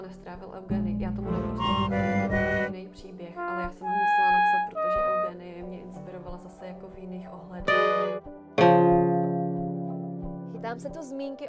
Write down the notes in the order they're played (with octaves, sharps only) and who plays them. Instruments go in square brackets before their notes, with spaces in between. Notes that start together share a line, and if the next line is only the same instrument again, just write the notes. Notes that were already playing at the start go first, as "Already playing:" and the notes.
[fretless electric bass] A#1 G#3
[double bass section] D#2 F3 A3
[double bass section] G#1 G2 G3 [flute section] A#5 C6 C#6
[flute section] B4 D5 F5
[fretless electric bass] D1 [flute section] F#4 B4 D#5
[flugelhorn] F4
G#5
D#5
[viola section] F#3 G#4 B4 [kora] D5 [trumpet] D#5
[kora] C#3 F3